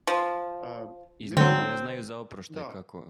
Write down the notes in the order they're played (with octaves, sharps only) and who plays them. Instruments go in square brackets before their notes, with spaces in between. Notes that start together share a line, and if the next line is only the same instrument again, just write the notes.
[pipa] F3
[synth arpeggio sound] D3 F#3 [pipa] C4